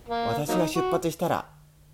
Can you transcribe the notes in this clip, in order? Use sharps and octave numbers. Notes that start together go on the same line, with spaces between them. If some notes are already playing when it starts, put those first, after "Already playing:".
A#3
F#3 A#3 D#4
F#4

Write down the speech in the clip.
私が出発したら